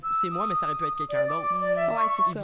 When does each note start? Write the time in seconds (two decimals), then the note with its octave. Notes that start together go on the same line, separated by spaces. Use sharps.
0.03 E6
0.31 D#6
1.09 D5
1.28 D6
1.60 D5
1.76 E5
1.96 C#6